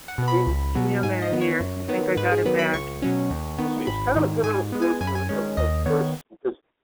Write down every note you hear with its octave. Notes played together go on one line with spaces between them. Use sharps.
F#5
B2 B3
B5
C#2
B2 F#3 B3
G#2 G#5
D#5
D#3 B3
C#5
F#2
D#3 B3
G#2 B4
G#4
D#3 F#3 B3 B4
B5
C#2 C#6
B2 F#3 C#4
D#2
D#3 B3
G#1 B5
G#2 D#3
G#2 G#5
G#3 B3
G#5
F#2 G#5
B5
G#5
D#3 G#3 C#4
D#2 D#5
D#3 B3 C#5